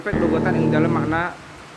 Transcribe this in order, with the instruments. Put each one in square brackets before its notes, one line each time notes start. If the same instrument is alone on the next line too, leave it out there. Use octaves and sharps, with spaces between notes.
[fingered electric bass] D#1 G#3 [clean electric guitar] D#2 [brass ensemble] A#2 D3